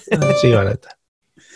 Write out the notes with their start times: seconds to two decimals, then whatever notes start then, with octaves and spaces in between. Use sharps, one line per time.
0.22 D5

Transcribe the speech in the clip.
sí, vale.